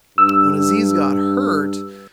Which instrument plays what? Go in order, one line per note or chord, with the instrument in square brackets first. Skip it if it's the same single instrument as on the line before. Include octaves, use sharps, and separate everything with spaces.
[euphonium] G2 [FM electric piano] E6